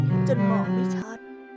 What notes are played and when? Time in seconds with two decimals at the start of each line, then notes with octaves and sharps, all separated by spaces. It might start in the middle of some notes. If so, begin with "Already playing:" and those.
Already playing: B2 D3
0.09 F#3
0.36 G3
0.66 F#3